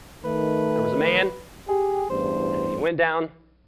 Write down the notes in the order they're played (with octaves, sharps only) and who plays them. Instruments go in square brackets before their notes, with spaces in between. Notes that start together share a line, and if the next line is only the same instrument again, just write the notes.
[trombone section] D#3 A3 [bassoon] B4
[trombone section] G4 [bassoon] G#4
[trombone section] A1 E2 G2 [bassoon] C5